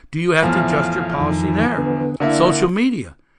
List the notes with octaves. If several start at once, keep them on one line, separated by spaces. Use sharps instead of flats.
E2 A2 F3 F5
F2 D#3
D3 B3
D3 A#3 D4 E4